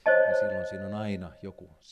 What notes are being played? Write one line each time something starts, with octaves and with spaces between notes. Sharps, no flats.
C5 C#5 D#5 A5